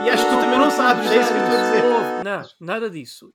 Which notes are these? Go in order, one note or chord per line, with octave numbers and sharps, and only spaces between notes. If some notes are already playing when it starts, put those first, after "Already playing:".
Already playing: D4 F#4 A4
A5
A#5
A#5
A#5
A5
G#5
B3 D#4 F#4 A4 A5
G#5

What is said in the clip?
E acho que tu também não sabes, é isso que eu estou a dizer. Houve. Não, nada disso.